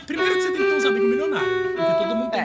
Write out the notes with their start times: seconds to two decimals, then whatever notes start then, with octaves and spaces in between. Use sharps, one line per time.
0.16 F#4
0.56 G4
0.96 G4
1.36 F#4
1.76 E4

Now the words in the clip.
Primeiro que você tem que ter uns amigos milionários, né? Porque todo mundo tem é.